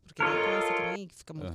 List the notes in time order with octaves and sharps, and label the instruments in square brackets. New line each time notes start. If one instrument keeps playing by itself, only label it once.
[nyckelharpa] F4 [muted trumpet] A4 [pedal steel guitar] A#4 C#5 D#5